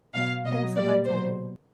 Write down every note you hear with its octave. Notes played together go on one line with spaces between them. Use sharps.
B2 F#3 F5
B2 F#3 D#5
A#2 G3 D5
B2 F#3 C5